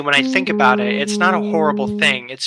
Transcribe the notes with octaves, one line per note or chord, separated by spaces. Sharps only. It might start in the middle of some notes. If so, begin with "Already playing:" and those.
C4
G#3
G#3